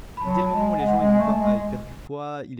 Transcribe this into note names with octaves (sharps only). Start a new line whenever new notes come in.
B5
F#3 A5
A5
G#3
G#5
G#3 F#5
G#3
G#5
A3
G#3